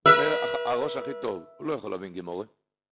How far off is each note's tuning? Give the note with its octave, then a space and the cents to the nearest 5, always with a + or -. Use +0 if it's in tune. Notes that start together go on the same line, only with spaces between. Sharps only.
B4 -40 E5 +0